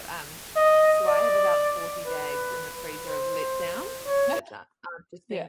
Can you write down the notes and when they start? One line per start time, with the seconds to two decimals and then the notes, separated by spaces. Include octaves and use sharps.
0.56 D#5
1.07 D5
2.07 B4
3.07 C5
4.07 C#5